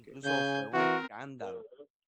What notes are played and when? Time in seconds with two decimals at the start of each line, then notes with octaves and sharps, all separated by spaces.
0.24 C#3 G#5 G6
0.73 E3 C4 F#4 A#4